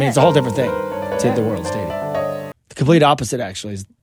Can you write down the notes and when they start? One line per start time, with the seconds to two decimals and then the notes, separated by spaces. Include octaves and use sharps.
0.18 G2 A#4 C5
0.54 D#3
0.62 B4
0.67 A#4 C5
0.91 G2 C#5
1.02 D5
1.11 B4 C#5
1.29 D#3
1.65 G2 C5 D5
1.90 D5 E5
2.02 D3
2.15 C#5 D#5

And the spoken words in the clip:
mean, it's a whole different thing to yeah. the world's dating. The complete opposite, actually, is